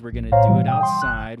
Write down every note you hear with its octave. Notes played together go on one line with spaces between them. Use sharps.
A#1
A2 C5 C#5 F5 A#5
B2 E3 G3
G5 D#6
G5 C6
G1 F#6